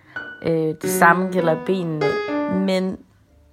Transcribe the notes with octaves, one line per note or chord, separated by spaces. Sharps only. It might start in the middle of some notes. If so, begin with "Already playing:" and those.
F#6
F#3
B3
G#4
D4